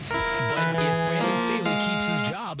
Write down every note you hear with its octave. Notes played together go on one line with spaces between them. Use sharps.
E4 A#4
E3 B4
E3 G#4
F3 A#3
G#3 F5